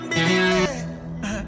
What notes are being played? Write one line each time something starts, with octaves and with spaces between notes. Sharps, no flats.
E3
F#3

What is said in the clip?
mbilile